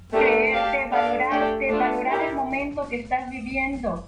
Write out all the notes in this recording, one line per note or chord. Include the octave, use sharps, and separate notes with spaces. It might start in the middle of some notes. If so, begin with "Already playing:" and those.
A3 D4 G4 A#4
G4 D5 F5 A5
D4 A4 D5 F5
A3 D4 G4 D5 G5
A3 D4 F4
E4 G4 A#4